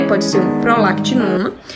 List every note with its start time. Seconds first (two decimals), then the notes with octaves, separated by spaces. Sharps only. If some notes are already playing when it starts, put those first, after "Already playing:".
Already playing: E3 G#3 C#4
0.33 D#3 G#3 B3 D4
0.76 G#2 D#3 G3
1.20 D#3 G#3